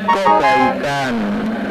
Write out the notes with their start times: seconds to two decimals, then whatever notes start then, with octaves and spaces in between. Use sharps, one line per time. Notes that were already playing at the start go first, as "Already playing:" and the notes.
0.08 A#5 C#6
0.25 G#4 A#5 C#6
0.29 D#4
0.43 G#5 C6
0.60 C4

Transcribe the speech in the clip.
kebaikan.